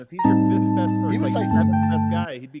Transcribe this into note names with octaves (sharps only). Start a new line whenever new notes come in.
A#5
A2 G3 C4 D#4 A5
A5
G5
G2 D3 A3 A5
G5
A5